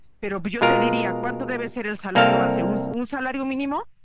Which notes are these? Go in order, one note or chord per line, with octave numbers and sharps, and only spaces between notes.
B2 G#3 F4 A#4
C2 A#3 C4 A4 F5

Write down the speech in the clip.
pero yo te diría, ¿cuánto debe ser el salario base? un salario mínimo?